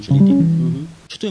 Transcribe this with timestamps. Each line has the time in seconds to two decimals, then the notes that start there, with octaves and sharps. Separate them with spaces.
0.11 C#3
0.20 G3
0.30 C#4
0.40 E3